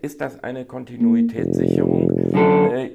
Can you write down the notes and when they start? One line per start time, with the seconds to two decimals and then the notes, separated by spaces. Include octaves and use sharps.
1.01 A#3
1.37 F1
2.34 F#2 D3 A4